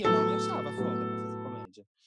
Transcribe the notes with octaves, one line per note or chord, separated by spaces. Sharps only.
A2 F#3 B3 A4
A2 F#3 B3